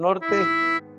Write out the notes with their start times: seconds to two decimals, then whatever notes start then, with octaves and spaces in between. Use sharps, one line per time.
0.22 E4